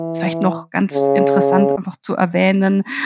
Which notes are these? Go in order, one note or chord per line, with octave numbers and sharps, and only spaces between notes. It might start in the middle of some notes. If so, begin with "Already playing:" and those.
Already playing: E3
C#3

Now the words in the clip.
vielleicht noch ganz interessant einfach zu erwähnen,